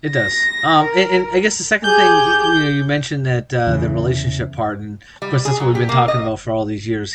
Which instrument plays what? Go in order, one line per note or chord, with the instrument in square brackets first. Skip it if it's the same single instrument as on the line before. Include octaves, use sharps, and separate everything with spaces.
[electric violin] A#6
A#4
[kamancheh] G4 G#4 [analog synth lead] G6
[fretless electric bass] E2 C#3 E3
[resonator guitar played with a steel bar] G3
G#4
F#3
G4
A#3
D#5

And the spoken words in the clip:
It does. Um, and, and I guess the second thing, you know, you mentioned that uh, the relationship part, and of course that's what we've been talking about for all these years